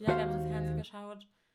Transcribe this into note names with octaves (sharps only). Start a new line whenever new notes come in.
D#2 F#4 C5 F5